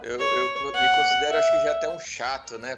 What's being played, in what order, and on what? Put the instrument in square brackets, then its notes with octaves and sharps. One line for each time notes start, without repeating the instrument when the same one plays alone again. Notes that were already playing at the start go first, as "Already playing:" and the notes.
[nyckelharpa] C#5
F#5
E5